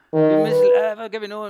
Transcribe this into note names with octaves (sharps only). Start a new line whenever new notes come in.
D#3
B4